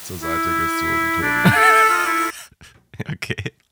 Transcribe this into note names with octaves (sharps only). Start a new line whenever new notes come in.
E4
D4
A4
F4
E4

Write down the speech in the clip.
zur Seite gezogen, Tobi. okay.